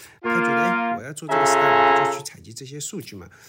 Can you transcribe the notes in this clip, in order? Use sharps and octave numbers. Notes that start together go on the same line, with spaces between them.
A#3 F4
C#3 F4 A4 E5 G#5 A#5